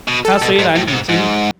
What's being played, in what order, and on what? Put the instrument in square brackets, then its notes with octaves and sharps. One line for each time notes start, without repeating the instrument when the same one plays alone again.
[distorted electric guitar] B2
[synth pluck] A4
[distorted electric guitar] B2
G#2
A2
A2
G#2
G#2